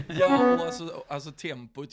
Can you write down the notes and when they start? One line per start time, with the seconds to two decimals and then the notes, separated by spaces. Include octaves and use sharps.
0.20 C#5
0.28 C#4
0.37 B3